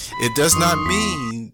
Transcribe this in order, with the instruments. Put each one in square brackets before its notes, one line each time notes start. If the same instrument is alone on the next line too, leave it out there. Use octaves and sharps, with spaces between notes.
[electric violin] B5
[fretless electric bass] F#2 D#3 [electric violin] C6 C#6 [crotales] D#6
[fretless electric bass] E2 [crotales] B6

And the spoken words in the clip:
It does not mean